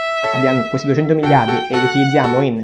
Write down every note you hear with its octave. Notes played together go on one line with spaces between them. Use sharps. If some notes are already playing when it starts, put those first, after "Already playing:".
Already playing: E5
A4 C#5
F#4 A4 G5
F#4 A4
F#4 A4 F#5
F#4 A4